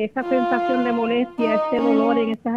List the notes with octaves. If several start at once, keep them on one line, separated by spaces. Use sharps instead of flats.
F4
D#4
C#4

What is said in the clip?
esa sensación de molestia, ese dolor en esas